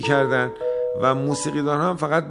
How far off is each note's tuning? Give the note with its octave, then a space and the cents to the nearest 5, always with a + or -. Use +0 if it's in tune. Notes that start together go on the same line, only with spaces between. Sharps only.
E4 +0 A4 +0 A#5 -15
B4 +0 D#5 +0
D5 +0 G#5 +30 B5 +0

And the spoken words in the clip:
کردن و موسیقیدان ها هم فقط